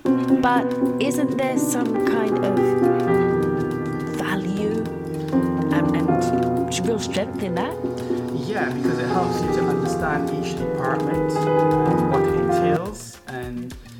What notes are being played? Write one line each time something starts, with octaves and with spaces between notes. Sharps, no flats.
B2 C4
B2 C4
B2 B3
B2 C4
B2
C4
B2
D#4
B2 D4
B2
G4
B2
B2 G#4
B2 G4
B2 F4
F2 G4
D#3
F2
D#3
D#3
F2
F2 D#4
D#3
D#3
F2 C4
D#3
D4
F2
B2 F4
B2
B2
B2
B2
B2
B4
B2 G#4
B2
B2
B2
B2
B2
F2 G#4
D#3
G4
F2
F2 F4
F2
G4
F2
D#3 B4
D#3 G#4
D#3 B4
D#3 G#4
B4
G#4
D#3
F2
F3 G4
F3
F4
F3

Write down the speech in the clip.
But isn't there some kind of value and, and real strength in that? Yeah, because it helps you to understand each department, um, what it entails, and